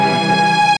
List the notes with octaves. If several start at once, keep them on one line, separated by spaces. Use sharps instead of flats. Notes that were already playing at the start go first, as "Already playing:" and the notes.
Already playing: C#3 E3 G3 G#5